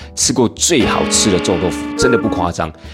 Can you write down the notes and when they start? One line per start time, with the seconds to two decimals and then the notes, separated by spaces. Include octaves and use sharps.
0.80 G#3 A#3 D4 G#4 C#5
1.98 A#4
2.22 C#4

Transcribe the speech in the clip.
吃过最好吃的臭豆腐，真的不夸张。